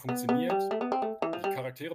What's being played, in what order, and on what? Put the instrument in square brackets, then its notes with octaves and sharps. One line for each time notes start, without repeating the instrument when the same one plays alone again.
[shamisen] B3
B3
G3
A3
B3
C4
A3
E3
F3
G3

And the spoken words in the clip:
funktioniert, die Charaktere